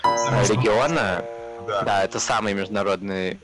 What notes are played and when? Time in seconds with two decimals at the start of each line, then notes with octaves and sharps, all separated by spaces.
0.04 A#2 B5